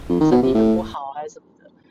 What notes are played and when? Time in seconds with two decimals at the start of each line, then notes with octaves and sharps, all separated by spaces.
0.09 F2
0.20 D#3
0.32 B2
0.43 C3
0.54 A2